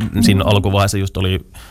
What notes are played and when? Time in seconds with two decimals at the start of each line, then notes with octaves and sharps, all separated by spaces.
0.18 A#3
0.24 F#3
0.30 C4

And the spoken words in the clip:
siinä alkuvaiheessa just oli